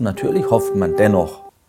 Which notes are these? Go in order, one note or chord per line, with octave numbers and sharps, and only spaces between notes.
G4